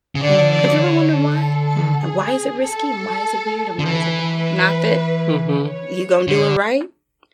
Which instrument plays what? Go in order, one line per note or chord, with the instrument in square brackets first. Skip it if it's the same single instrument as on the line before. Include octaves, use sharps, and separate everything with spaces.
[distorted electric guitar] C#3
[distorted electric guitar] D3 [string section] D5
[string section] D5
C#5
A4
G#4
A4
[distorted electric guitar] D3
[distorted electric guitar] E3 [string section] B4
[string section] C#5
[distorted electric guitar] D3